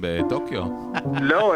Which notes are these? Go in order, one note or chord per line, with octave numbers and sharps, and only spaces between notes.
D4 F4
B3
C#3